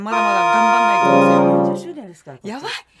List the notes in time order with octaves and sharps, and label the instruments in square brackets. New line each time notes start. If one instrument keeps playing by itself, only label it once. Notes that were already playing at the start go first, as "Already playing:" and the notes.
[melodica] F4 A#4 D#6
[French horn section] C#3 F3 G3